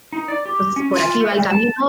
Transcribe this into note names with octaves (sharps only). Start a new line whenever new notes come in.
D#4
D5
G4
C#4
F4
A3
G3
A5